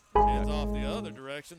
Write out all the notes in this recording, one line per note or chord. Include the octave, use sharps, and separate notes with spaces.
G#1 A2 G#3 G#4 G#5 B5